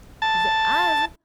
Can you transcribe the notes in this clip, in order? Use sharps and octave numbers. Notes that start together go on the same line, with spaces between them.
A5